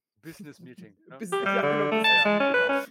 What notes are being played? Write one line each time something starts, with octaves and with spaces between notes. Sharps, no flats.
G4
G3
D3
A3
A5
G#3
C#4
B4
C#4